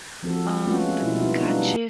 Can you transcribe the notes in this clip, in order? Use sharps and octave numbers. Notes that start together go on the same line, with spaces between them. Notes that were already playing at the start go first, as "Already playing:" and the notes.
F3 C4 F#4 A4
G#3 A3 B3 C#4 F4 F#4
B2 G3 E4
A#3 B3 D#4 F4 F#4
G3 B3 D4 D#4 F4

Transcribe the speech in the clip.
А, така че,